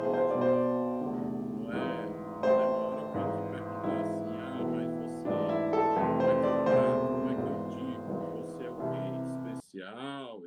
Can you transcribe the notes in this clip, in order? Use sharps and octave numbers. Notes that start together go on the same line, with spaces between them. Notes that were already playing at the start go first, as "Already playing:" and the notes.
Already playing: B1 A2 E3 G#4 C5
C5
B1 B2 D5
C5
D5
F1 E2 D3
G#1 G#2 E3
A1 A2 E3 C5
G#1 G#2 E3
G#1 G#2 E3 E4
B1 A2 E3
A1 G#2 E3 D4
E4
A4
F1 F2 E3
C5
D5
E1 D2 C3 C5
G#1 G#2 E3
G#1 G#2 E3
C2 C3 E3